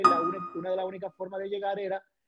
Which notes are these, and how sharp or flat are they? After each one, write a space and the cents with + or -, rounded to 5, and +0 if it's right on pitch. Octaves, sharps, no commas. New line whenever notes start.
D#6 -10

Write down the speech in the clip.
y la una, de las únicas formas de llegar era